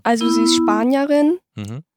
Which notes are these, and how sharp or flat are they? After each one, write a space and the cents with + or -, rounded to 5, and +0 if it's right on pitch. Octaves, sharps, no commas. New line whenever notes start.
B3 +0 E4 +0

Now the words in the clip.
Also sie ist Spanierin, Mhm.